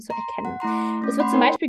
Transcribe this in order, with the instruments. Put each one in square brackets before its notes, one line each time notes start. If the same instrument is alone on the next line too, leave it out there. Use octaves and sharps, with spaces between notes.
[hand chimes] A#5 C6
F#5
A3 E4 A#5 C6
A3 C#4
F#5 B5 C6
D#4 A#4 C#5 G5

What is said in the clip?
zu erkennen. Es wird zum Beispiel